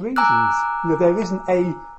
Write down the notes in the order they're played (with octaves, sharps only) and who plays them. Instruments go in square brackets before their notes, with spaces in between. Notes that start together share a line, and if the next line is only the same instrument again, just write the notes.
[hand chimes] G#5 A#5 D6 E6 F#6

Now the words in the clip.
reasons. You know, there isn't a